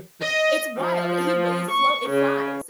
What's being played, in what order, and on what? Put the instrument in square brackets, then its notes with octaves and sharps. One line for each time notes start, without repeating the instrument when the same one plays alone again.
[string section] D#5
F3
C#6
C#3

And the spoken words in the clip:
it's wild. He it float it flies.